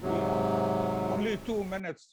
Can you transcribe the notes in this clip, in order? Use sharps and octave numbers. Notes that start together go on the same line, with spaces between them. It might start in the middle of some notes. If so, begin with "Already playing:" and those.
G#2 C3 F#3